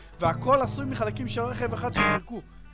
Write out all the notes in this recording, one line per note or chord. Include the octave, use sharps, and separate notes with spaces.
A#2 D3 F3
G#2 B2 D3
G2 A#2 E3
G1 G2 D#3 F#3 G#3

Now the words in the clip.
והכל עשוי מחלקים של רכב אחד שפירקו.